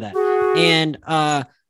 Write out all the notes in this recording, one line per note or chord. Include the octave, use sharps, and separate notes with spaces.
F#4 G#4